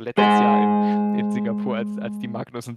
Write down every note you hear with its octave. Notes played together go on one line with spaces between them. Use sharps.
G#3 G#4 C5